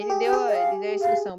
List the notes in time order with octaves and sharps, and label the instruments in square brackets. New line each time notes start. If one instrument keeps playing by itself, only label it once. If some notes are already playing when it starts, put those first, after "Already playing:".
Already playing: [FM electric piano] G#4
G4
[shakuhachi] G4
[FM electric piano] G#4
[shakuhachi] D#5
F5
F5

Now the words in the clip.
ele deu, ele deu a instrução.